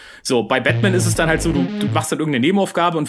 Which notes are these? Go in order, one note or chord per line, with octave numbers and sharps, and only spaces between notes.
A#2
A#2
A2
D1
G#1
F3
G#3
A2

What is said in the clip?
So, bei Batman ist es dann halt so, du, du machst dann irgendeine Nebenaufgabe und